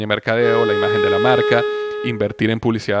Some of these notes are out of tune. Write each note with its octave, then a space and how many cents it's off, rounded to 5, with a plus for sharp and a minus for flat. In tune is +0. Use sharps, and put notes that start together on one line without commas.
G#4 +20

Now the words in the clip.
de mercadeo, la imagen de la marca, invertir en publicidad